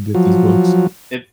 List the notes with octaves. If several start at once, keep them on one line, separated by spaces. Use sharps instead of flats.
F3 F#3